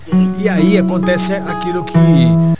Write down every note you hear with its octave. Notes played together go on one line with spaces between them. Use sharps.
F#3
E4
G#4
G#4
E3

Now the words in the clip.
Sim. E aí acontece aquilo que